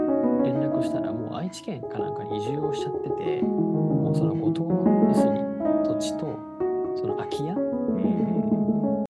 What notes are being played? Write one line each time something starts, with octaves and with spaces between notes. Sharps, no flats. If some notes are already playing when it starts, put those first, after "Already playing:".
Already playing: D#4 F#4
C#4
B3
C#4
D#4
E4
E4
G#4
G#4
G#4
A4
A4
G#4
F#4
G#4
G#4
F#4
G#3
E3
D#3
C#3
D#3
E3
E3
F#3
G#3
A3
C#4
E4
D#4
F#4
F#4
G#4
G#4
C#4
B3
A3
G#3
A3
A3
G#3
A3
C#4